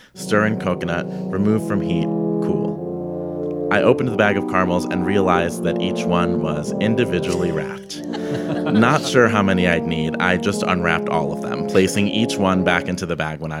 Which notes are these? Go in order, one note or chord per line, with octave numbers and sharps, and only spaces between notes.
E2 C3 D#3 F#3
C#3 E3 G#3
F2 D3 F3
F#3 B3 D#4 G4
A#2 F3 A3
F2 C3 D#3 G3
F#2 D3 F3 A3 D4
G#2 E3 G3 A#3
C#3 F3 G#3
E2 C#3 F3 G#3 C#4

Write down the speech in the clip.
Stir in coconut, remove from heat, cool. I opened the bag of caramels and realized that each one was individually wrapped. Not sure how many I'd need. I just unwrapped all of them, placing each one back into the bag when I